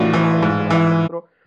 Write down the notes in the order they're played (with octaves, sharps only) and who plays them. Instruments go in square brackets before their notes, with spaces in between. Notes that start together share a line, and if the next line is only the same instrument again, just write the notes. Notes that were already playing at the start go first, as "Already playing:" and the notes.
Already playing: [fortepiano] A2 E3 D4 F4 F#4
E3
G#2
E3